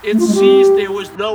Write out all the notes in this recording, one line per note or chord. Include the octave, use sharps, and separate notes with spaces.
A3
F4
G#3
G4